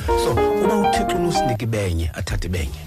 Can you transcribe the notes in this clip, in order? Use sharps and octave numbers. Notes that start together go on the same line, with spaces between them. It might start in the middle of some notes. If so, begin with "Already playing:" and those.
F4 A#4
A#2
D4 G#4
G#3
G#3 A#4
A#2 G5
A#2 F5
F4
G3
D#4 G5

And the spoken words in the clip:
So uba uthixo unosiniki benye athathe benye.